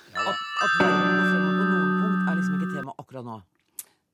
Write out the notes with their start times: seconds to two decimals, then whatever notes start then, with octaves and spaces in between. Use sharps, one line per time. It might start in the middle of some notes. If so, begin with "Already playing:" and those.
0.15 D6 E6 A6
0.57 D6 D#6 G6
0.80 F#3 D4